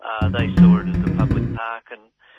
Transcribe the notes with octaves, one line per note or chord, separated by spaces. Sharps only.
F#2
F#2
F3
F3
D#3
B2
A#2